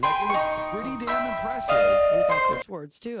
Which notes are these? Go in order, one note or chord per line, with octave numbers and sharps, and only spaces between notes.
G5 G#5 B5 C6
D#4 C#6
E5 G5 B5 E6
D5 D#5 F5
C5 C6